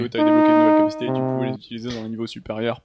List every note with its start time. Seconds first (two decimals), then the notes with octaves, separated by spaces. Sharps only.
0.19 D#4
1.07 C3